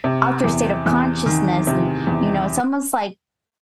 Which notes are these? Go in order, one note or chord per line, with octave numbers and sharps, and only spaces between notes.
C3
E2
E2
D#3
C3
E2